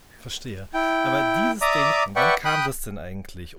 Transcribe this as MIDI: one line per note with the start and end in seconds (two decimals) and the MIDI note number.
0.74 1.51 64
0.74 1.51 79
1.62 2.03 74
1.62 2.03 76
1.62 2.03 82
1.62 2.03 86
1.62 2.03 87
2.16 2.34 71
2.16 2.34 74
2.16 2.34 76
2.16 2.34 78
2.16 2.34 79
2.16 2.34 85
2.45 2.66 79
2.45 2.66 83
2.45 2.66 87
2.45 2.66 90